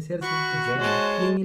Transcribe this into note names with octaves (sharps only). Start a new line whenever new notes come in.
F#4 B5 C#6
G#3 C5 C#5 A5